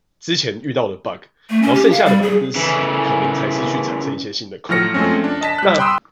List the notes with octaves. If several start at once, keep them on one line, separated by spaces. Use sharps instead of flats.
A3
C#4
G4
F5
G3
G#4
C#3 E3
A2 F3 F#3 F6 A#6 C#7
F3 G#3 A3 C4 C#4
D4
D#5 A5 B6
G3 F#6
G5 B5 C6 D#6 E6